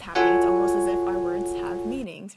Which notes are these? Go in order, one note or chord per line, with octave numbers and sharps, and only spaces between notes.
F4 F#4 A4 C#5 F#5 G#5